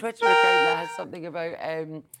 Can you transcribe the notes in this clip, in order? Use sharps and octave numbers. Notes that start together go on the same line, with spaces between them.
A#4 G5 A#5